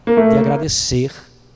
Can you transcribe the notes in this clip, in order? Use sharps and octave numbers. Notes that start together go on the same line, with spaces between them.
A#3
A3
A#3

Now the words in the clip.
de agradecer